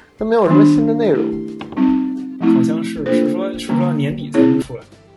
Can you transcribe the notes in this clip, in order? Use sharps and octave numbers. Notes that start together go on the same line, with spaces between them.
D#3 G3 B3 D4 F#4
A3 C#4 E4 G4 A#4
G3 C4 D#4
F3 A3 C4 E4
A#3 D4 F4 A4 C5
D3 G3 A#3 C#4
C4 E4 G#4 C#5